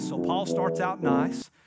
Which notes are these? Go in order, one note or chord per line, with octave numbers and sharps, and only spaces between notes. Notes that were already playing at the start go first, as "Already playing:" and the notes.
Already playing: C3 D#3 F#3 A3
F2
E2
F2 C3 F3 A#3